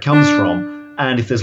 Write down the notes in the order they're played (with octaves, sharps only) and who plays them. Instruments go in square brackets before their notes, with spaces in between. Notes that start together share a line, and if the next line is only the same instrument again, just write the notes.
[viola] D4